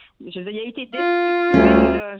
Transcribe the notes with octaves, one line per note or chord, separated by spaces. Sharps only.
F4
D2 G3 A3 C#4